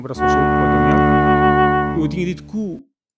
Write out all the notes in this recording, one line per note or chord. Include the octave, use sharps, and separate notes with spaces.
D2 F#4